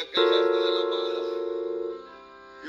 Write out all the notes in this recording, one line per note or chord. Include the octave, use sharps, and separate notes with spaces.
F4 F#4 A4 A#4 C#5